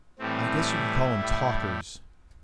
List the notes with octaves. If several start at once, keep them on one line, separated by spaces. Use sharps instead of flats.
A2 E3 G3 C4
E4
A2 G3